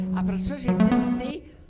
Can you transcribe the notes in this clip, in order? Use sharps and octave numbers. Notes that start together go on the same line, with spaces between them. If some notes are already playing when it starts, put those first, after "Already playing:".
Already playing: F#3
F#3
A3
B3